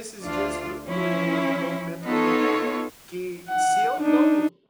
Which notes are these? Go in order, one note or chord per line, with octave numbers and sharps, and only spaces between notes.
D2 D4 F4 D5
F3 C#4 E4
B3 D#4 F4 A4 C#5
F#5
D4 D#4